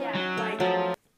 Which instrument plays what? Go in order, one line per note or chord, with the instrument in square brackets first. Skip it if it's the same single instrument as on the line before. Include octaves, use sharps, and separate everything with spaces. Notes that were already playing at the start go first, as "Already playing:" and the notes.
Already playing: [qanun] C#4 D#4
[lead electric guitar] F#3
[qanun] A3
[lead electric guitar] F3 [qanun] F#3